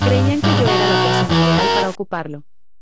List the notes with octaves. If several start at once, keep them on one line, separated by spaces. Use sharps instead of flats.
G2
G#2 G3
B1 F#4
E2 E3
F#4 A#4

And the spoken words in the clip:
creían que yo era la persona ideal para ocuparlo.